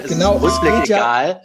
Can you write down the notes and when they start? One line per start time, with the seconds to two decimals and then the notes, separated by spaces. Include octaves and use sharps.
0.09 A#3 C4
0.24 D#2
0.44 E5 C6 D6
0.67 F5 F#6